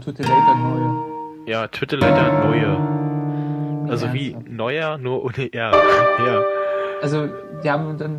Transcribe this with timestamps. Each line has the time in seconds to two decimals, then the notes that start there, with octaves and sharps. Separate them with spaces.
0.23 D#3 A#4
2.01 D3 D#3 E4 F4 A#4 C#5
5.72 G4 D5 D6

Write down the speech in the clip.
Twitter Later neue? Ja, Twitter Later neue. Nee, Also wie ernsthaft. neuer, nur ohne R. ja. Also, die haben dann,